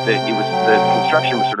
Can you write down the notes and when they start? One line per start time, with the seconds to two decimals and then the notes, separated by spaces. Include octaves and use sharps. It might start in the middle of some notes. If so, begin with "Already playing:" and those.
Already playing: C3 G5
0.22 A3
0.37 G5
0.51 F#3
0.81 C3
1.11 C3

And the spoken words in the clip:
the it was the construction was sort